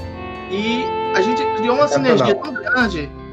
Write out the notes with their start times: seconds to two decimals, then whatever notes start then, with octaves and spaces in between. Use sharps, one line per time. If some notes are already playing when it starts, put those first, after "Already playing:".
0.15 F#4
0.61 A4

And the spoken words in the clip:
E a gente criou uma sinergia tão grande